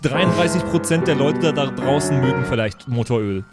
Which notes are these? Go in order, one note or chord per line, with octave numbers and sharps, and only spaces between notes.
G2 E3 G#3 C5
B2 G3
F#2 D3 F#3
A#4